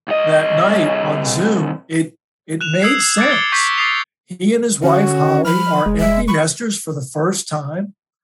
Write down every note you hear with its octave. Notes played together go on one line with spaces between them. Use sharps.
C2 D#5
F#6 E7 F7
D#6 E6 G#6 C7
D6 F#6 G#6 A6 C#7 D7
C#7 G7
C#6 G6 B6
D#6 A6 C7 F7
D3 C#4 F#4
F3 B5 F6
F1 G#3
F1 E5
B5 C#6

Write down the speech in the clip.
that night on Zoom, it it made sense. He and his wife Holly are empty nesters for the first time.